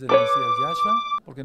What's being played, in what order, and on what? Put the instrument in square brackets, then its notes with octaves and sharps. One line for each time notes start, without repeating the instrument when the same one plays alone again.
[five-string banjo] A4 B4 C#5 [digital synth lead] D6